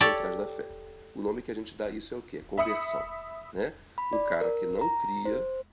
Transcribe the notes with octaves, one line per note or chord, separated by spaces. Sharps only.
G4 A4 C#5 D5
E5 B5 D#6 C#7
B5
D5
A#4
A#5
C5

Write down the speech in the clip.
centrais da fé. O nome que a gente dá isso é o que? É conversão. Né? Um cara que não cria